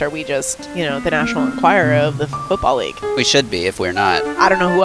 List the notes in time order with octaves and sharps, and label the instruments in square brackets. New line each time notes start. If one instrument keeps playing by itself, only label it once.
[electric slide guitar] C5
D4
B3
A#3
C4
C4
B2
C#3
[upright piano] D6
G#4
[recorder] F#5
A4
D4
F4
A5
D5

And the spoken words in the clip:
Are we just, you know, the National Enquirer of the football league? we should be if we're not. I don't know who